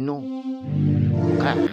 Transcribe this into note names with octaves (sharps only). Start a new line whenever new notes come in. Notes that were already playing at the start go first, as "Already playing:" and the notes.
C4
G2 A#2 D3
E3 D4 E4 F4 A4 A#4